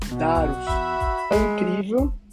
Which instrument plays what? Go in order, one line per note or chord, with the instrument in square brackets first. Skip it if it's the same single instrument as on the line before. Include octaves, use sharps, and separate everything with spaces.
[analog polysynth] B2 [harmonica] F#4
[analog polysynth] E5 [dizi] B5
[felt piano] G#3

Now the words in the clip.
Daros. Ela é incrível.